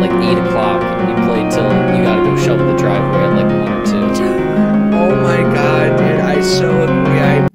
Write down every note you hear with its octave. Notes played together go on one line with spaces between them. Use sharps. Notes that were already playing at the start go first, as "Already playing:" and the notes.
Already playing: F#3 C4 F4
A#2
F3
C4
A#2
A#2
F#3
A#3
D#4
C3
F#3
C#4
F4
C#3
F3
C4
C#3
A#2
F3
G#3
D#4
A#2
G#3
C4
F#4
D#3
G#3
C#4
G#4
C3
F3
A#3
C3
D#3
F#3
C#4
F#4
C#3
F#3
C4
C#3
F#3